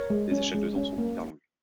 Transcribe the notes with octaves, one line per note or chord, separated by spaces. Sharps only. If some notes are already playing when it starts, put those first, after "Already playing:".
Already playing: A#4 C#5
G#3
C#4
G#3
C#4
A#3